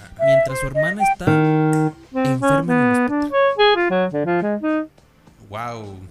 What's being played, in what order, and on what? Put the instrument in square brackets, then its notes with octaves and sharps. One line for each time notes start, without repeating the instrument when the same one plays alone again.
[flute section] E5
C5
D#5
G5
[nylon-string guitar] D#3
[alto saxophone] C4
C#4
B3
D4
C#5
G#4
F4
F#3
D3
F3
G#3
D#4